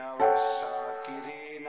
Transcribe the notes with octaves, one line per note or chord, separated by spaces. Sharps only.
A4 C#5 F#5 G5